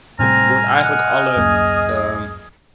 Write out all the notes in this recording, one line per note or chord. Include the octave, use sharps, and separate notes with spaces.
A2 C3 G3 C4 G#5 A#5 F6
D#5 F#5
D1 F#2 A#3 G#4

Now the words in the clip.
Het wordt eigenlijk alle, ehm,